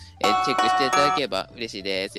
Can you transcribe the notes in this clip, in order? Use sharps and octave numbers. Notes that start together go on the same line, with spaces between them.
F#4 E6
F#4
F#3 D6 D7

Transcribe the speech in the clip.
えーチェックしていただければ嬉しいです。